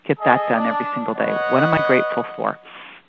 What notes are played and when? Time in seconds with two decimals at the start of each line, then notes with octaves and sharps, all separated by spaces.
0.19 G#4 A4 D#5 G#5
0.52 D4
1.15 B4 C#5 D#5 F#5